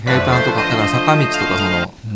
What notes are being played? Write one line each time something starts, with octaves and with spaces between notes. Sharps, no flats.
D3 F3 A3 B4
C5
D#5
F5
F5